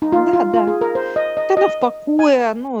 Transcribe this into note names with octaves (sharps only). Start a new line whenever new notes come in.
D#4
F4
F4
F4
G#4
A#4
C5
D#5
D#5
D#5
G#5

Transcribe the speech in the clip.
да, да. Она в покое, ну